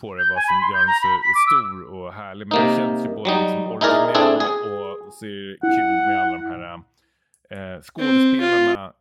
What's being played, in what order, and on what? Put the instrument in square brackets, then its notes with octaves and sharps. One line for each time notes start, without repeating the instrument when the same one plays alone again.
[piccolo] G6
G#5
B5
C6
G6
A#5
B5
B6
D6
E6
[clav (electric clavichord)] C3 A#3 D#4
F#3 G3 D#4
D#4 E4 G#4 A#4 D5
C4 D4 E4 G#4 A4
G#4
[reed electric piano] E4 [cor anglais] F#5
[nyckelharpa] C4
F4